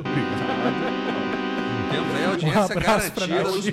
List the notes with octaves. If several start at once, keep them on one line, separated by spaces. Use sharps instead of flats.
G3 B3 C4 D#4 F#4 G4